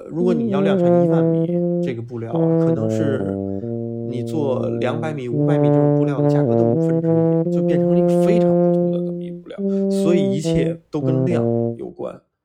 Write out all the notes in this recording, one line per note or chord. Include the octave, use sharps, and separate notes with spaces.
A#3
G3
F3
E3
F3
E3
A2
G2
A#2
D3
D3
A#2
E3
E3
F3
G3
E3
C3
A#2